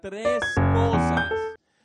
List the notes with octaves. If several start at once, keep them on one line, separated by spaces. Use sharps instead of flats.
D5
G#6
F#1
E2
G6
A4